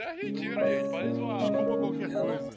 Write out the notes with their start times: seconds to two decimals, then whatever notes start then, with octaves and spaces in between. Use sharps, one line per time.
0.22 C#3 G#3 C#4
0.56 D#5
0.61 C#3 G#3 C#4 C#5
1.01 A#2 A#3 C#4
1.40 C#3 G#3 C#4 D#5
1.54 C#5
1.66 A#4
1.79 D#3 A#3 C#4
2.15 D#5
2.19 C#3 A#3 C#4 C#5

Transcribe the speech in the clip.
é argentino, Eu- gente. Podem zoá-lo. Desculpa qualquer Eu não coisa.